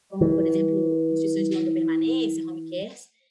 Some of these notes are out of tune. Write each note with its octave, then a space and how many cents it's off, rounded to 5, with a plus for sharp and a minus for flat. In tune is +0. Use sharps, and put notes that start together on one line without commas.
E3 -30